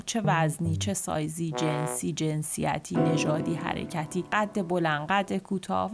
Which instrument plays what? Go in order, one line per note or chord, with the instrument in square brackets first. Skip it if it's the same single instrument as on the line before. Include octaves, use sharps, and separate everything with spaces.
[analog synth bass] D#3
G2
[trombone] B2
[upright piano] A2 D3 B3 C4 E4 F#4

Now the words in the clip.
چه وزنی چه سایزی جنسی جنسیتی نژادی حرکتی قد بلند قد کوتاه